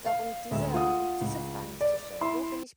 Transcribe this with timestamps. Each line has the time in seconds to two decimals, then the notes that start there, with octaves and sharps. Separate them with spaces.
0.06 F5
0.51 D2 G#3 E5
0.74 F4 F#5 D#6
1.21 C#2
1.81 D5
2.21 E4 E5 C6